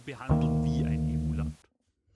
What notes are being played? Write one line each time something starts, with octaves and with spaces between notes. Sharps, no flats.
D2 D#3 A#3